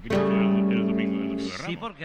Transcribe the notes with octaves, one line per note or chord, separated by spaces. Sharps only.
C#3 G3 A3